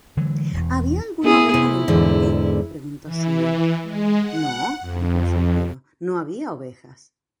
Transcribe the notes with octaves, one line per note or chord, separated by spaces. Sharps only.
D3 E3 F#3 G#3
E1 E2
B3 E4 G#4
C3 E4
E2 G#2 D3
E3
G#3
F#5
F2